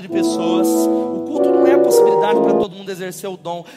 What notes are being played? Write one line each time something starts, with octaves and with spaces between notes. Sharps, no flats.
A2 B3 E4
C#4 F4 F#4 B4 D5
G4 G#4 A#4
E3 G#3 A3 C#4 F4